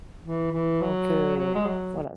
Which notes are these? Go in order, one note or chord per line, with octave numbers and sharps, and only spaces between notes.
E3
E3
F#3
F#3
G#3
F#3